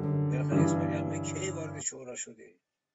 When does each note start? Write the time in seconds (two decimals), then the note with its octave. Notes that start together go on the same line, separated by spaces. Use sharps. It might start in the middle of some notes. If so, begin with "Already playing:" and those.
Already playing: F#2 D3 G3
0.51 G2 E3 G3